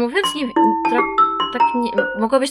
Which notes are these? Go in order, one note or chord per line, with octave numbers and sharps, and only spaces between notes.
C6
E4
A5
G4
E6
C6
A#5
C5